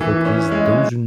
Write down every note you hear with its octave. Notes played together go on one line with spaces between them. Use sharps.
E3
C#4
G#3